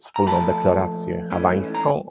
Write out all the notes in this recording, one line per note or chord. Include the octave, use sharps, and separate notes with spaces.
A#5
A#2 F3 A3 A5 B5
G#2 E3 A3 C#4
A#5